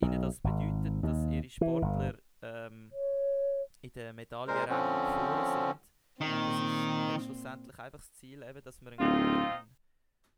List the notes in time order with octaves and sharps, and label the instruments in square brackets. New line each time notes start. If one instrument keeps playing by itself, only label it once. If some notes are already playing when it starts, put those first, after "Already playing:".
[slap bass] B1
G#1
D#2
E3
G1
[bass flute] C#5
[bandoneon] A#2 G#3 A#4 C5
D3 F3 C4 C#4
[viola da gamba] A#2 C4 [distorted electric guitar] D#3
[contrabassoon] D1 [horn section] C4 D#4 F4